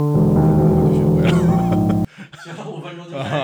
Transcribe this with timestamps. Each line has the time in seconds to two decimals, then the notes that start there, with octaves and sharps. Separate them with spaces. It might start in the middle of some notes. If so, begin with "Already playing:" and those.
Already playing: D3
0.14 E1
0.36 D#2
0.59 E1
0.81 D3
1.04 E1
1.26 F3
1.48 A#1
1.71 G#2